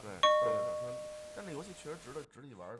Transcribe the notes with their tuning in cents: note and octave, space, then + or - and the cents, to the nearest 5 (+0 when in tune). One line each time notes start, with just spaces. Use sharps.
D#5 -40 C#6 +0